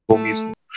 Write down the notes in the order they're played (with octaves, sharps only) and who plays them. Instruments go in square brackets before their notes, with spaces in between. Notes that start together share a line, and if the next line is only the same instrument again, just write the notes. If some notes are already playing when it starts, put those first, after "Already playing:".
[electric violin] A3